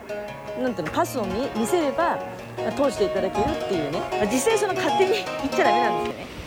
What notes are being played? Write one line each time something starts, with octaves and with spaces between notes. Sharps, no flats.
G#3
C#3
G#3
A#2 C#4
A#2
A#3 C4 D#4
C#4
F3
C#4 F4
C#3 D#4 F#4
F4 G#4
C#3
C#4 F4
A#3 C#4
F#3
A#2
A#2
A#3 D#4 F#4
F4 G#4
F#3
D#4 F#4
D#3 D#4 F#4
A#3
D#3 F4 G#4
D#4 F#4
A#3
D#4 F#4
C3 D#4 F#4
C3 C#4 F4
G#3 D#4 F#4
C#4
F3
C#4
C3 F4 G#4
C3
F#4 A#4
A#3 F4 G#4
D#4 F#4
F#3
D#3 C4 D#4
C#4
A#3
C4 D#4
D#3 F4 G#4
A#3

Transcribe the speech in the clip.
なんていうのパスを見せれば、まあ、通していただけるっていうね、まあ、実際その勝手に行っちゃだめなんですよね。